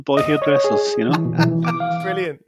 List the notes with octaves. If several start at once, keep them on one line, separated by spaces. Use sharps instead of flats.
D#5
C#5
G#4
E3
B2
E3
D6
F5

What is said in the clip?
boy hairdressers." You know. brilliant, brilliant.